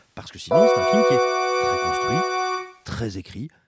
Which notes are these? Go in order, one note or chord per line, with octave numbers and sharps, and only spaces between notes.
F#4 B4 E5 D6